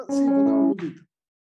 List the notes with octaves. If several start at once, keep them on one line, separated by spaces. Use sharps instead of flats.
C#4
C#4
E4